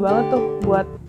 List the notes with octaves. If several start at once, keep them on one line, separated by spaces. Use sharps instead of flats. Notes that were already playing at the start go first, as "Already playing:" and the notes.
D3 G4
D3
D3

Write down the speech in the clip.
banget tuh buat